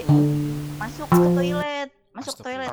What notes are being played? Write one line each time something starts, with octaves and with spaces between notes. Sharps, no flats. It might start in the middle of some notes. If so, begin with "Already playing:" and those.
D3
F3